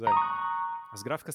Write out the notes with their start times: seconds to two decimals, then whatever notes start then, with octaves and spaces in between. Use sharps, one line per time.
0.07 A#5
0.12 D#6
0.17 C#6
0.22 F#6